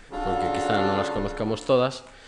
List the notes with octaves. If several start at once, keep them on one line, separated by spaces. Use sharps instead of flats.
C#3 F#3 D4 F4 F#4 A4